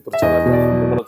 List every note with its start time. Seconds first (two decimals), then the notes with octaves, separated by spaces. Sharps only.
0.13 E5
0.22 E2 D#5
0.45 B2
0.53 D5
0.70 F#3